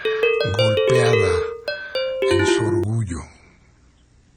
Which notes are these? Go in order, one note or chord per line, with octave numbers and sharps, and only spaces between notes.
A4
A#4
D5
C5
A4
G4
A4
A4
A#4
D5
C5
G4
F4
E4
F4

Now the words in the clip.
Golpeada en su orgullo.